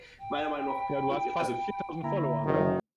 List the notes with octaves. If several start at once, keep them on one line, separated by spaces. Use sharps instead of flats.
G5
B5
D3 A#3 E4 A#5
F#1 D#3